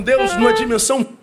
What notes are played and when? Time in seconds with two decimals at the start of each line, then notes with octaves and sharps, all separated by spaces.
0.18 G4
0.29 F4
0.41 A4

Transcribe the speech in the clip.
Deus numa dimensão